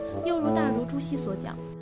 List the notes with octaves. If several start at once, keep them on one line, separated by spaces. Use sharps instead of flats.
G2
A2